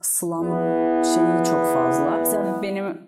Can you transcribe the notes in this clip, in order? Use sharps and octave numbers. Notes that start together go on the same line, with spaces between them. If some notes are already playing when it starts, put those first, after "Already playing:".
E2 E3 B3